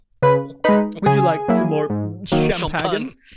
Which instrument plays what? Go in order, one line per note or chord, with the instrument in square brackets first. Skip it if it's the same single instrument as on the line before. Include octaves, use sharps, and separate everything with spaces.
[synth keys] C#3 B4 B5
G#3 D#4 B4 B5
C#3 G#4 G#5
F#3 A#3 E4
G#2
D#3 F#3 A#3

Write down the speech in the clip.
Would you like some more champagne?